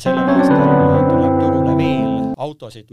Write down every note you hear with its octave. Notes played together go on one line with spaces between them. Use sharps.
F#3 C4 C5
C4 C5
B3
C#4 C#5
F#3 D4 D5
D3 B4
B3
F#2
C4
E4
C4
C4
D3
E4
C4
A3
A3